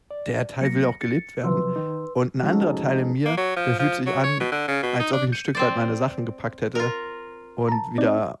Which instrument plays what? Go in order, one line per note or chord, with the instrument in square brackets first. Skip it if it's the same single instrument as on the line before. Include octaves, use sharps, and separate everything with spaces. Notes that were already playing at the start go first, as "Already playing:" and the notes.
[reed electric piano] D5
[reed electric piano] F#3 A#3 [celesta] A#6 C#7
[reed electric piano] A6 [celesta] C#7
[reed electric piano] C3 F3 F#3 [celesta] B4 C6 E6
[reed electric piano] D#3 D#4
[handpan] F3 G#3 C#4 D#4 F#4 A4
[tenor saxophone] A#3
F#3
F3
F3
F#3
C#5
B2
D3
C#3
B2
D#4
D4
[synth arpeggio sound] G6 C#7 D#7
[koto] C4 C5 D5
F4 A#4
[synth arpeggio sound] A5 A#5
C4 D#4 D5